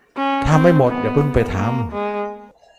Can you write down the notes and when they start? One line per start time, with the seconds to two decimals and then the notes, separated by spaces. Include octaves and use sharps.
0.17 C#4
0.52 C4
0.87 B3
1.56 A#3
1.92 G#3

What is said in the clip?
ถ้าไม่หมดอย่าเพิ่งไปทำ